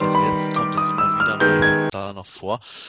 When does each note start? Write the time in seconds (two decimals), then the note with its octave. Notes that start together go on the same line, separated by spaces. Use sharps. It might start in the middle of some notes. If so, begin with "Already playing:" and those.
Already playing: D#3 G3 B3 C6
0.15 B5
0.56 D6
0.77 D#6
0.98 E6
1.20 F6
1.40 D#3 G#3 B3 G6
1.62 G#6